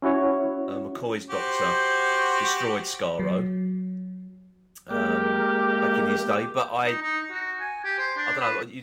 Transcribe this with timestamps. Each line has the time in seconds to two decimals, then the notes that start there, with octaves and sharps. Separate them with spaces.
0.02 C#4 E4 F#4 C#5
1.30 F#4 G4 C5
3.20 F#3
4.91 G#3 A#3 G4 A#4
6.85 D#4
7.01 D#4
7.31 F#4
7.60 G#5
7.85 G4
7.99 C5
8.17 D4
8.41 B4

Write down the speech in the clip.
uh, McCoy's Doctor destroyed Skaro um, back in his day, but I I don't know. You,